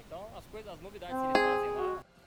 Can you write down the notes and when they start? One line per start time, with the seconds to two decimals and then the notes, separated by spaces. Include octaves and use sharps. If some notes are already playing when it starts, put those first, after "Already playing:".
1.09 C4
1.35 G#4
1.76 F#4